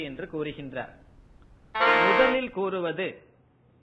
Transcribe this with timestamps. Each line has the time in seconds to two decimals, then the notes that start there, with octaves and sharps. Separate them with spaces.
1.75 A3
1.78 F3
1.81 A#3
1.84 D#3
1.87 A#2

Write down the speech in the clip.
என்று கூறுகின்றார். முதலில் கூறுவது